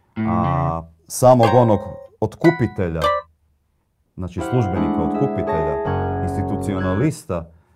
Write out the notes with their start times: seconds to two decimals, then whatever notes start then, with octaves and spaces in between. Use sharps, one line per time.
0.17 A2
0.44 C#3
1.43 C5 C#5 G5 A#5
2.44 F#5 B5
3.02 C5 D5 B5
4.38 E4 G4 C5 F5 F#5
4.75 G#3 A3 D4 E4 F#5
5.14 G#4 E5
5.47 G#4 C#5 A5 A#6
5.85 F#1 F#2 C#4 F#5 G#6
6.76 E6 F#6 G#6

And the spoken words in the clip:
a samog onog otkupitelja, znači službenika otkupitelja, institucionalista,